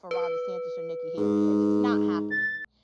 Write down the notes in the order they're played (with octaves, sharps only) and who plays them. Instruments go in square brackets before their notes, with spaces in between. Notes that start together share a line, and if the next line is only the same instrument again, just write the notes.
[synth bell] B4
[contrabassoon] G#2
[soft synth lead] A6